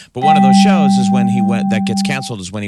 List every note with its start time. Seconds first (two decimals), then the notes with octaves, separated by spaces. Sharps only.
0.22 G3 G5